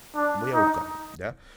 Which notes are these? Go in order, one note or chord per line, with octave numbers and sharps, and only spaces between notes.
D4
D#4